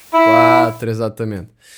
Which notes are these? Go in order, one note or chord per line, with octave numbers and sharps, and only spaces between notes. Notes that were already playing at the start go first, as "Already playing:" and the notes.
E4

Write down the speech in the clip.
4, exatamente.